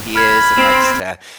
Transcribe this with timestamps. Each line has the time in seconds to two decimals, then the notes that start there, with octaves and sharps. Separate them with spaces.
0.16 B5 F6 G#6
0.58 C4